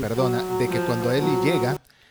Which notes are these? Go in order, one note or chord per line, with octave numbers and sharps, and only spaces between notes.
F#3
F3
F#3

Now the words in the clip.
perdona, de que cuando mm. llega